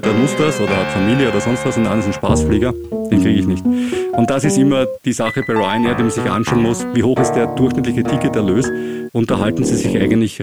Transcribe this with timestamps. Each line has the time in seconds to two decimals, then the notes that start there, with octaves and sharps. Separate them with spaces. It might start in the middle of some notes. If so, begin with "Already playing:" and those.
0.04 B2 G3 G#3 C5
0.67 D2 D7
2.29 D#2
2.48 F4
2.92 A3
3.12 F#2
3.65 B3
3.92 F#4
4.13 F5
4.44 G3
4.77 C5
5.26 B6
5.42 B6
5.56 A5
5.70 A5
5.85 G1
6.01 A4
6.18 B2
6.32 D#6
6.47 D2
6.63 F#3
6.80 B3
7.16 A#2 D3 D#3 A#4 E5
7.56 E2 B2
8.05 A#2 D#3
8.60 A#3 F#4 G#6
9.29 F#1
9.44 E2
9.60 D1
9.84 F#1
10.01 B1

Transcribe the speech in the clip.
der muss das oder hat Familie oder sonst was und der andere ist ein Spaßflieger, den kriege ich nicht. Und das ist immer die Sache bei Ryanair, die man sich anschauen muss, wie hoch ist der durchschnittliche Ticketerlös und da halten sie sich eigentlich